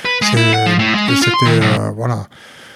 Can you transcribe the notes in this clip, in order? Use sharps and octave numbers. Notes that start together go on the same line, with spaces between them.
B4
G#3
E4
F#5
F3
A2
G#3
C#4
F4
C6
D#3
B1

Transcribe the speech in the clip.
C'est- Et c'était, euh, voilà,